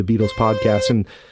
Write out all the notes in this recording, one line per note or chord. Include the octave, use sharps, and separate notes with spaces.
C5